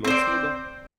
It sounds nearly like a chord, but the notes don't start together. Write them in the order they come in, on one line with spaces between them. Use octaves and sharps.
C4 C5 D5